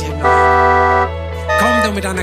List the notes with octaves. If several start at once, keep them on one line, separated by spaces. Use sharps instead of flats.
B3 G4 E5
D#5 A5 D#6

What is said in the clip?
hinein. Komm du mit deiner